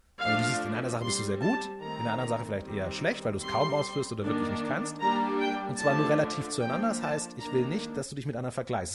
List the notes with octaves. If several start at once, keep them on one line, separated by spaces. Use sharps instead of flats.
F3 A3 D4 F5
G3 C4 C6
A5
D#3 A3 C4 A#5
D#3 G3 C4
G3 C4 C6
D#3 A#3 D4
G3 A#3 D4 A#5
G5
D3 F3 A3 D4 A5
F3 A#3 D4 G5
A5
D#3 A#3 D4 A#5